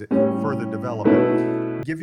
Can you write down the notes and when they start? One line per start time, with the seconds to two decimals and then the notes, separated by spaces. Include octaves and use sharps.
0.11 A2 G3 C#4
1.04 B2 A3 C#4 E4 B4